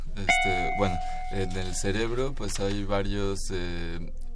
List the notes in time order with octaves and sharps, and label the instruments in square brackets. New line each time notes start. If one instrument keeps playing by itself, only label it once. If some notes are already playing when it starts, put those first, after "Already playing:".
[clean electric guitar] F5 F#5